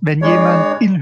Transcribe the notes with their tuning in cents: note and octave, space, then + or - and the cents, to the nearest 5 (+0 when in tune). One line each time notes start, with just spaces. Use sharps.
G#3 -20 D4 +30 C#5 +20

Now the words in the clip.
wenn jemand in